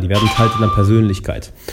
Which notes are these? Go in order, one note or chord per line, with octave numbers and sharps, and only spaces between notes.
C6
G5
D6